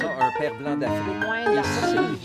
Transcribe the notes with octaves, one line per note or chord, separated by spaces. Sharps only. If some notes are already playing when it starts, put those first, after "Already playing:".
A#6
A5
A#4
D3
G#2
G#2
G6
G#4
G1
F4
F#4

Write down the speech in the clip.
ça, un père blanc d'Afrique. Moins Et ça, c'est, d'archives.